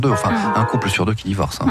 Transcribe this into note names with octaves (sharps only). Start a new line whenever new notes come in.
G#4 B4 D#5
D5 G5
G#3 A#3 D#4 F4
G#4 B4
A5